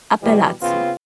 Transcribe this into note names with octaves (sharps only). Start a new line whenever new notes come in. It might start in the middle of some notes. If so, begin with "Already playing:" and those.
B2 E3 G3
C#3 B3 C4 F4